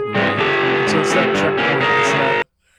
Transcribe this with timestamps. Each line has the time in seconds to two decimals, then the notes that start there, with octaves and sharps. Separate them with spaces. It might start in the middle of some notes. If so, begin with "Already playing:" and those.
Already playing: G#4
0.15 E3 G3 C4
0.38 E2 G4 A4
0.62 C3 E3
0.86 G#2
1.10 E3 A3 C4
1.34 G2
1.58 E3 G3 A#3 C#4
1.81 E2 G#4 A#4
2.05 C#3 F#3 A3 C#4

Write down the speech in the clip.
Right. And so it's that checkpoint. It's that